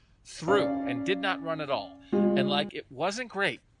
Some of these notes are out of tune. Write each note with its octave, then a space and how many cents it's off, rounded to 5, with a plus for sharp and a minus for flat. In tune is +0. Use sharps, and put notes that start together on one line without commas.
C#4 +0 D5 +0 F5 -15
G#3 -40 F4 +15